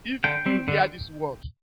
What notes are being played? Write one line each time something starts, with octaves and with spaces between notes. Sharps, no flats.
D3 G5
G3 C4
D3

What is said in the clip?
if you hear this word